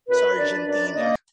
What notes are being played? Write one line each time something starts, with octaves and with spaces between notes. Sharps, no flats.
F#2 B4
D4 D5
F#2 D5
A#3 D#5